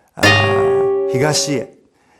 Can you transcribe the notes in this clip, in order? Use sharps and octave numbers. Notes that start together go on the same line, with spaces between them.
G#2 C#4 G4 C#5 D#5 F5 A6 D#7